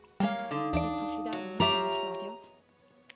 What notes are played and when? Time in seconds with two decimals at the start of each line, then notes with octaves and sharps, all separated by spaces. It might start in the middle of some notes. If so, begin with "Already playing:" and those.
0.20 G3 G#3 A#3 C#5 F5
0.51 D3 D#4 F5 D#6
0.73 D#2 E3 D4 D5
1.33 F#3
1.60 F4 G4 C#5 E5 A#5 C#6